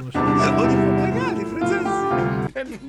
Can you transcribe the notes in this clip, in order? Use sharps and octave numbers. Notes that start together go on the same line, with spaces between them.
E2 C3 G3 D4
D4
E4
E4
E2 C3 G3
A2 F3
A2 F3 F4
G4
D2 C3 G3 F4